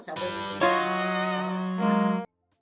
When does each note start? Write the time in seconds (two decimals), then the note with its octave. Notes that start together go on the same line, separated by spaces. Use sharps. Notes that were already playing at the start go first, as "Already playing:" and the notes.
0.17 G3 B4
0.61 F#3 F4 C#5 D#5 F#5
1.78 G#3 A#3